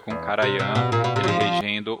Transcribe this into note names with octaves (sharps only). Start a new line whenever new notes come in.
E2
C3
C3
B2
A#2
B2
C3
F#3
F3
F3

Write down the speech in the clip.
com o Karajan, ele regendo